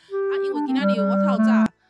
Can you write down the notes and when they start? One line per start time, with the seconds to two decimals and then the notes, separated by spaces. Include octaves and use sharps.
0.11 G4
0.53 D4
0.67 C4
0.81 G3
0.95 G3
1.37 A3